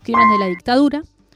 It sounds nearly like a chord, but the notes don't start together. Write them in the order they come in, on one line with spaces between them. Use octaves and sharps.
C6 B6 C7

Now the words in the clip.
crímenes de la dictadura.